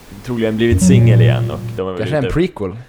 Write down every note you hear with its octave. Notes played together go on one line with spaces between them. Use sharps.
F#2
F#3
A#2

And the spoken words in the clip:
troligen blivit singel igen och de är, Kanske en ute, prequel.